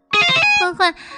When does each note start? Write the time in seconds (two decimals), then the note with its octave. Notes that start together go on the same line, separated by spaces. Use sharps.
0.14 G#4
0.21 F5
0.29 C5
0.36 E5
0.43 G#5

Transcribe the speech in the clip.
欢欢，